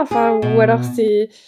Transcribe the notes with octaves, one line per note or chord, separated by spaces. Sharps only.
G#4
B2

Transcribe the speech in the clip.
Enfin, ou alors c'est.